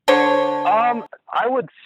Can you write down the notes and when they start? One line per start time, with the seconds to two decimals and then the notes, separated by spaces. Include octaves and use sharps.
0.08 D3 C5 C#5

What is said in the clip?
Um, I would